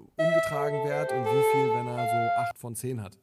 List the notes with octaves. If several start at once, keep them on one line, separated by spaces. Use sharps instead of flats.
E5
A4
A4
C5
G4
A4
F5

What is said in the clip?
ungetragen wert und wie viel, wenn er so acht von zehn hat.